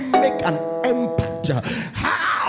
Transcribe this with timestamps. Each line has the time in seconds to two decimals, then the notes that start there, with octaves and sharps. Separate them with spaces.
0.14 D#3 E3 G#3 F#5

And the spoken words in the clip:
make an impact? How